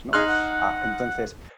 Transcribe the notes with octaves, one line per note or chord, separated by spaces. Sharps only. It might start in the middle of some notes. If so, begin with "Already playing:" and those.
D#4 G#4 C6 F6 F#6
F#5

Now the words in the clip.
¿no? Ah, entonces,